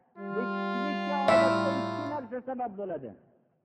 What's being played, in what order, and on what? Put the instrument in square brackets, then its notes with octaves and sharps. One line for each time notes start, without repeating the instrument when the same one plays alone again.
[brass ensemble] G3 [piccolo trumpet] F4
[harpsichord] A2 [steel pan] E5